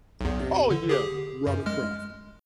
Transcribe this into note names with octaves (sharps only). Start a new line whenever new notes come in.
B1 E2
D3
G4 G#4
F#2
G#3 F6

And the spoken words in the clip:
oh yeah, Robert Kraft.